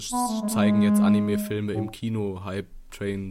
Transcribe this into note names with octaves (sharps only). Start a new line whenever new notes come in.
B3
A3
G#3
A3
G#3
A2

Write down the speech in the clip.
zeigen jetzt Anime-Filme im Kino-Hype-Train